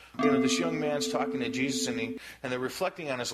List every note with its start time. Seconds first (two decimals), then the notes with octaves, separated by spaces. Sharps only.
0.19 B3 C4 A4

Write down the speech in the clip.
you know, this young man's talking to Jesus and, he, and they're reflecting on his